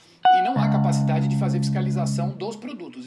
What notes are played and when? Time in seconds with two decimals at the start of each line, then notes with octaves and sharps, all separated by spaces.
0.25 F#5
0.56 C#2